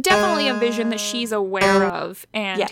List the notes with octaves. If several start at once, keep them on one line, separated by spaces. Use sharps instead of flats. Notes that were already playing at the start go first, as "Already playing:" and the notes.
G#3
G3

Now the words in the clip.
Definitely a vision that she's aware of and Yes.